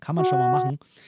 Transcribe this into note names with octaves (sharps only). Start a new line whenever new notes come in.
F#4